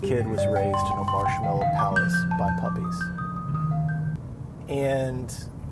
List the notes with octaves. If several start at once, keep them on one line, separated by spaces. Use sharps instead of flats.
G2 G4
A2
G5
G2
D5
G5
C6
G5
C6
G5
D#3 F5
D3
D#3 F5
D6
G3
F3 G6
G6
A5
G6
D6
D#6
G6
D#6
D#6
D3
D#3 D#6
F5
G6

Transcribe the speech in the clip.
kid was raised in a marshmallow palace by puppies. And